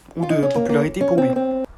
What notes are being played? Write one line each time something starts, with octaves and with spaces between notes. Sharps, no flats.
F4
D#4
C#4
A#3
A#3
C#4
C4
C4